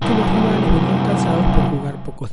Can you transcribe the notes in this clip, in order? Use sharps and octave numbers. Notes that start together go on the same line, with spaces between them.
C2 F#2